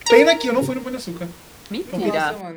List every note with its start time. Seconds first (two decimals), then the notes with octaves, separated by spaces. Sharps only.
0.06 A#4 A#5